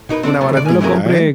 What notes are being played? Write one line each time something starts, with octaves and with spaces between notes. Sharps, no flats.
B2 D#4 A#4 B4
C4 D4 A4 D5
C#3 F#3 A3 B3
D2 D5
G#4 G#5
E3 G#3 A3 C4 G#4 A#4